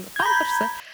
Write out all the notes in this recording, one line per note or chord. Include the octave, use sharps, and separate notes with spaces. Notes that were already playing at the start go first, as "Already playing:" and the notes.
A#5 B5 G6 G#6